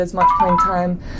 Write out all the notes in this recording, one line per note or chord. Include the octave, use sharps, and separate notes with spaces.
B5
D6
A5
B5
E6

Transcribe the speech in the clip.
as much playing time,